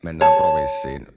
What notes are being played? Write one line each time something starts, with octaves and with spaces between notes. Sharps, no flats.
C#5 A5